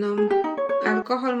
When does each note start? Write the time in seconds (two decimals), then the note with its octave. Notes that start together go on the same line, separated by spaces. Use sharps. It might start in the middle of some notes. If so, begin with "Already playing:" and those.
0.18 G#4
0.30 G4
0.44 D#4
0.57 C#5
0.69 C#5
0.86 F#4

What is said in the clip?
no, alkohol